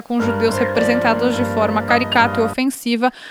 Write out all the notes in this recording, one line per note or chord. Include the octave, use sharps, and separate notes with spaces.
G2 A#4
G2 C5
F3 D5
A#3
G2
A#3
G2 D#5
G2
F5